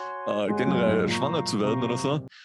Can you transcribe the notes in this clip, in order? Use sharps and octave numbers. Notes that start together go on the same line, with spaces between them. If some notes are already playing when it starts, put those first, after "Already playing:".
Already playing: F#4 C#5 G#5 C6
G#3 F#4 C#5 G#5 C6
F#3
G#2
A#2 C5 F5 A#5 C#6
C3 C5 F5 A#5 C#6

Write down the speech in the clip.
äh, generell schwanger zu werden oder so.